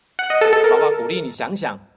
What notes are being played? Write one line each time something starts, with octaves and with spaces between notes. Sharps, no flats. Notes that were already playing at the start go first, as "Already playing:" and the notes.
F#5
D#5
A4
A4
A#4